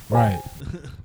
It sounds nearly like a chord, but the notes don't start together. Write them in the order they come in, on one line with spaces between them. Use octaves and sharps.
C5 G#5 G5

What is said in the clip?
right?